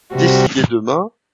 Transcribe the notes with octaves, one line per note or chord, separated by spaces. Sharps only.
C3 G3 F#4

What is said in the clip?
décider demain